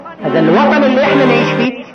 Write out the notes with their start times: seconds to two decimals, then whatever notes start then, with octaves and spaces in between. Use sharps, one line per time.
0.21 A3 C4 F#4
1.04 D#3 G3 D4 G4 C5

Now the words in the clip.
هذا الوطن اللي إحنا نعيش فيه.